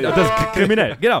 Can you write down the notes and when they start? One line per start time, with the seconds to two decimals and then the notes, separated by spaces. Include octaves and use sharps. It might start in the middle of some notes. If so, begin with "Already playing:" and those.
0.05 F3
0.11 E4
0.17 A3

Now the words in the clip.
Genau, das ist kriminell, genau.